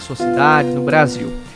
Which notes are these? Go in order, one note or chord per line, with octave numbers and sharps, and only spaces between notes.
B3 F4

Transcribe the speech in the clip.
sua cidade, no Brasil.